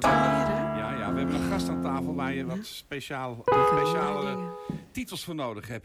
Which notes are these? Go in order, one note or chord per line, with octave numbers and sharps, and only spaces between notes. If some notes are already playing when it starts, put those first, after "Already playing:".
D2 G#3 A#3 E4 D6 G#6
F2
G#4 B4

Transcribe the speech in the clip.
Tourneren? ja, ja, we hebben een gast aan tafel waar je wat speciaal, speciale titels voor nodig hebt.